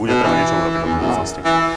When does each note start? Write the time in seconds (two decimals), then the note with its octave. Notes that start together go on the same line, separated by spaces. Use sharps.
0.08 B2
0.24 E3
0.84 E2
1.00 F#2
1.45 E3